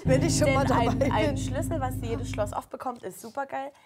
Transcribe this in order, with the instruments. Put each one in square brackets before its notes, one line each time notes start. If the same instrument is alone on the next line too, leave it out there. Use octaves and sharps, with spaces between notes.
[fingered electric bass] G#1 F#2 C3 D#3